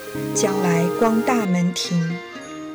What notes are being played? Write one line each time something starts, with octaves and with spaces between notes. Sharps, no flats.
C#3 G#3 D#4
G#4
G#4
A#4
A#4
G#4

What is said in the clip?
将来光大门庭。